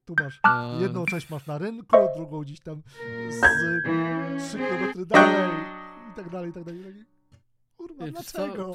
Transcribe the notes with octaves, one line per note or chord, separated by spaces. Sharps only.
G6
A5 D6 F6 F#6
D7
C5 D#5 E5 C#6
A#2 A#4
G6 G#6
E3 A#3
C#4
C4 G#4 C5
F#3 D4 D#5 G5 C#6 F#6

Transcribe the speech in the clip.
Tu masz, e, jedną część masz na rynku, drugą gdzieś tam z 3 kilometry dalej i tak dalej, i tak dalej. I tak dalej. Kurwa, dlaczego?